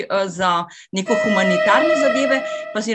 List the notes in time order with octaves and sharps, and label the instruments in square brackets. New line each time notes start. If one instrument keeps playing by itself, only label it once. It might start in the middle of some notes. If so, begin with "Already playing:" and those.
[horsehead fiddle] D#5 E5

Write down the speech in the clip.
uh, za neko humanitarne zadeve. Pa si